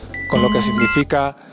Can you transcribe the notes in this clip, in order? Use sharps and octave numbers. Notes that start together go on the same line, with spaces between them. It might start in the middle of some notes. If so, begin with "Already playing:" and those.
B6
G#3 A3 C6 F#7
F6 C7 E7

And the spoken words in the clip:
con lo que significa